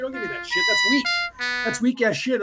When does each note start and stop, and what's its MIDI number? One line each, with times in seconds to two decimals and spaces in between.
0.14 0.44 65
0.52 1.00 83
1.05 1.26 77
1.40 1.76 59